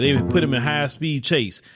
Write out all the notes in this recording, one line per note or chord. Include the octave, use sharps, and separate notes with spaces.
F#2
F2
B2
A#2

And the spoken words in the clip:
They've put them in high speed chase.